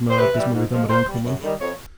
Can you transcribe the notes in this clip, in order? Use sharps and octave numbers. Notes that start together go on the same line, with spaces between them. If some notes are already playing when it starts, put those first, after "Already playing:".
C5
C3 B4
E3 G3
G#2
F3 G#3
A#2 C5
G3
F#2
D#3 G3
F2 C#5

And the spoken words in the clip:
wir, bis wir wieder am Ring kommen.